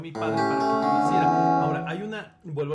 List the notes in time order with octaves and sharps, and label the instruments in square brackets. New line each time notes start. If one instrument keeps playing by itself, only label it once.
[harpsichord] A2
[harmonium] C#4
[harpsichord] G4
A3
D3
E2
E2